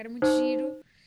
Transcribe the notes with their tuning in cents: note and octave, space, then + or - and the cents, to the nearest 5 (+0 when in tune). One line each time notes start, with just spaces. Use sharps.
D#4 -15 C5 +0